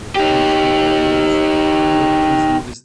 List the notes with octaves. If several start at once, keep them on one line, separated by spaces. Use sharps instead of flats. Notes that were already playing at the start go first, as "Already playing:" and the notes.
D#4 G4